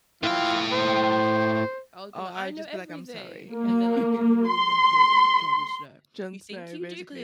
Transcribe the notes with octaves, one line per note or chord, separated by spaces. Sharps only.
A2 E3 F4 G5
C5
A#3
C6